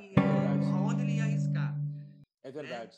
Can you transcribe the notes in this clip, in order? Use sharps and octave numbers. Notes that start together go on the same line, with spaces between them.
D3 G3 C#4 B4 D5